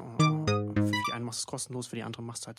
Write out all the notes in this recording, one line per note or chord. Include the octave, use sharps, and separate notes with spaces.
D#3 D6
G#2 D#6
G#2
B5
D6